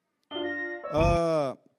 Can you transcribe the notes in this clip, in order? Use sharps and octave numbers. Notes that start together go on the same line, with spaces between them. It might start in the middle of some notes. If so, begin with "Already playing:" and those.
D4 F4 G7
A#6
C#5 E6
G1 C#2 A5 D7 D#7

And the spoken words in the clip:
Uh,